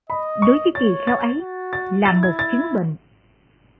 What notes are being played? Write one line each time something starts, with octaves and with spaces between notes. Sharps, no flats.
D#5 B5
C#6
C#5 A6
A6
F#4
A6
E4 A6
G#6
A6